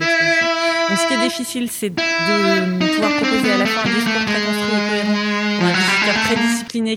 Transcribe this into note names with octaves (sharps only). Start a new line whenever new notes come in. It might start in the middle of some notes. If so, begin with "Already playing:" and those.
Already playing: E4
E4
D#4
D4
C4
B3
A3
A#3
A3
G#3
F3
F#3
G3
G#3
A3
A#3